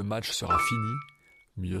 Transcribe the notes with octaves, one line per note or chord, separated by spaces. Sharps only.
D6 E6 C#7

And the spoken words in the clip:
match sera fini, mieux